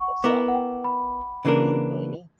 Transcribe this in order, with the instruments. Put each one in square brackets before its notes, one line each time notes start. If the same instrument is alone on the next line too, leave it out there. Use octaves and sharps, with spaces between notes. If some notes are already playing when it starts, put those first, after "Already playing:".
Already playing: [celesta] F#5 C#6
[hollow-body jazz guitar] B3 E4 A#4 [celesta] D6
[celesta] F#5
G5
B5
[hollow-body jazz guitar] C#3 E3 A#3 D4 A#4